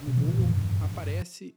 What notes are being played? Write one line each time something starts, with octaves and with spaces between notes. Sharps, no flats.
B2
E3
A#2
F2
G2